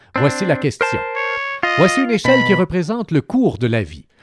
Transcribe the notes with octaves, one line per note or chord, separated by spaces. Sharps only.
C4 D4
A#4 C5 A5
C#5
F4 D#5
B2 B5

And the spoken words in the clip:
Voici la question. Voici une échelle qui représente le cours de la vie.